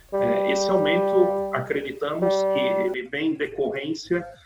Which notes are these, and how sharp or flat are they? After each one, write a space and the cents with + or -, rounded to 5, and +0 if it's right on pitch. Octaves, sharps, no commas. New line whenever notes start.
G3 +0
G3 -20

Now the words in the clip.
É, esse aumento, acreditamos que ele vem em decorrência